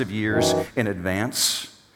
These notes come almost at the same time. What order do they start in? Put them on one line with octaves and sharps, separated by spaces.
F#2 D#3 E3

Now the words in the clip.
of years in advance.